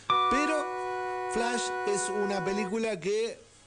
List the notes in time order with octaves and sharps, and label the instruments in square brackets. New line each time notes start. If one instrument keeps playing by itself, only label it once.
[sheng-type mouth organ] F#4 B4 [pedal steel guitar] D6